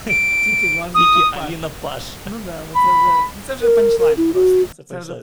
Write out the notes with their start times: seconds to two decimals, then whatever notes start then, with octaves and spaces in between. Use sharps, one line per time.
0.09 D7
0.95 D#6
2.75 B5
3.62 A#4
3.99 A#4
4.17 E4
4.34 F#4